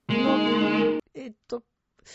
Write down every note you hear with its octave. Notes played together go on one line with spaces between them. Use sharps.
G#3 A#3
D#4
A#3
D#4
A#4